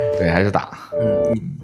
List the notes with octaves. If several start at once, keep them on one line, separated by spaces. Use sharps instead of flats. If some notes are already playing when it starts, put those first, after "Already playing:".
Already playing: A4 D5
E2 B2 A4 D5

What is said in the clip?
对，还是打。嗯，你